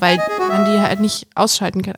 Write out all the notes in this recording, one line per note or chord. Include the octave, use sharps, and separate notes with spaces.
G#5
D#5
G#4
F#4
E5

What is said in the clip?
weil man die halt nicht ausschalten kann.